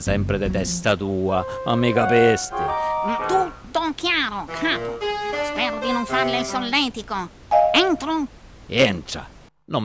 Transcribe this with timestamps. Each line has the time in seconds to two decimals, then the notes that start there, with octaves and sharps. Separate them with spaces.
0.07 F#1
0.46 F#3
0.61 F3
1.29 C5
1.95 B2 C#5 F5 F#5
2.51 F4 F#4 G#4 C#5 G5
2.68 D#5 F#5 A#5 D6
3.19 G#2 B2 D#3
4.49 E3
4.71 A#2
5.01 G#4
5.32 D4
5.54 D4
5.81 C5
6.09 C3
6.49 G3
7.51 D#5 F5 G#5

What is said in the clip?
sempre di testa tua, ah, mi capisti? Mm, Tutto chiaro, capo. Spero di non farle il solletico. Entro? Entra, non